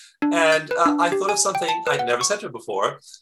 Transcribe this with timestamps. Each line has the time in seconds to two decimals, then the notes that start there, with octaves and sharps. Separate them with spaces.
0.22 D4
0.52 G6
0.71 B4
0.86 D4
1.12 G4
1.29 G#5
1.55 G5
1.69 A5
1.87 B4
1.99 F#5
2.21 C#6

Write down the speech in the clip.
and uh, I thought of something I'd never said to her before,